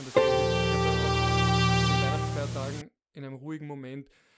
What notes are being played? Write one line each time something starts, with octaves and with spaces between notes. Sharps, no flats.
D#2 A#2 F3 G4 A4 C5